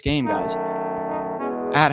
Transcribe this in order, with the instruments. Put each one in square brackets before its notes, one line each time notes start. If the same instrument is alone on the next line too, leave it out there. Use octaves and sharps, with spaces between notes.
[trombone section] F#2 D#3 A3 D#4
D#4
E2 B2 G#3 C#4